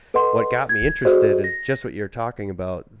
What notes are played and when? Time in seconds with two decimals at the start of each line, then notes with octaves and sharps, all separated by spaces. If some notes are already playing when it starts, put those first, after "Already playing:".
0.14 A4 B4 D#5 F#5 C6
0.69 G#6
1.05 F#4 G#4 A4 C5 D5 D#5
1.44 A#6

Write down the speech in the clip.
what got me interested is just what you're talking about.